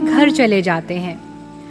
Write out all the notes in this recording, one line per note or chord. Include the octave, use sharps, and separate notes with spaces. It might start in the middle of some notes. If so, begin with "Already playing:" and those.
Already playing: D#4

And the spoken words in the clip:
घर चले जाते हैं।